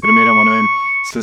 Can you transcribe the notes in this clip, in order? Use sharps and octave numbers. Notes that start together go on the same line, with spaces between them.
C#6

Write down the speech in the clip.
primerjamo vem, s